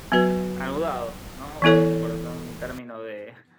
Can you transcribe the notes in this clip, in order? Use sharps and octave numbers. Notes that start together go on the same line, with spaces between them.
F#3 B3 F#4 B4
E3 B3 E4 A4 C#5